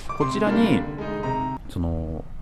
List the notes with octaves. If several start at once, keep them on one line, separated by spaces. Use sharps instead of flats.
D6
C3 C6
G3 A#3 D4
D3
G#3 D#4
C3 A#5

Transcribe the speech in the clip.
こちらにその